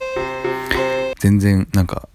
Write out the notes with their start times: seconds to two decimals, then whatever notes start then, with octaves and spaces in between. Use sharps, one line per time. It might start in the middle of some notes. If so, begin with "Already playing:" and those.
Already playing: C5
0.16 C3
0.44 C3
0.74 C3 C5